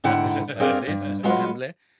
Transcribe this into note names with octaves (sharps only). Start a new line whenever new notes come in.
G#2 D3 E4 F#5 G5 A#5
C4 G4 G#4 A#4 D5 F5
G2
F#3 G#3 B3 F4 F#4